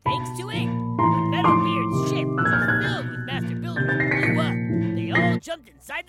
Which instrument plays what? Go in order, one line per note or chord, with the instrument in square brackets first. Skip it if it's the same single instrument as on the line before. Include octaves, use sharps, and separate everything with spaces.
[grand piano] B2 A5 B5
A#2 F3
A2 E3 A#5 C6
A2 F3 C6 D6
C3 D#3
A#2 F3 E6 F#6
G#6
F6 G6
A6
F#6 G#6
B2 G6 A6
A#2 F3
C3 G6 A6
D#3
G6 A6
A#6 C7
B6 C#7
A#2 F3 B6 C#7
A2 F3
A#2 F3 A#6 C7